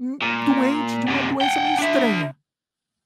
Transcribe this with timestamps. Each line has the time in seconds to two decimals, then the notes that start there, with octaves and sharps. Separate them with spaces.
0.22 A#2
1.08 F#2 C3
1.41 F#5 G5
1.78 D4 E5